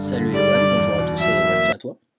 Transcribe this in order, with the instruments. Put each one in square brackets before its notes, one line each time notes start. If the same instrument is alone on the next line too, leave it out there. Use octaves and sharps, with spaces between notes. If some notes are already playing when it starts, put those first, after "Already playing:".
Already playing: [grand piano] G2 D3
D3
[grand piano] G3 [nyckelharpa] D5
[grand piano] G2
E2
B2
[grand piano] F#3 [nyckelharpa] E5
[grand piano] A#3